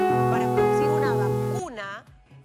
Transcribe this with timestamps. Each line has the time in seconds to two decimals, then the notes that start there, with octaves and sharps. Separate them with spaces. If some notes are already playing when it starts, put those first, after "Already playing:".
Already playing: G#3 F#4
0.10 B2
0.34 B2
0.57 G#3 G#4
0.81 B2
1.05 B2
1.29 G#3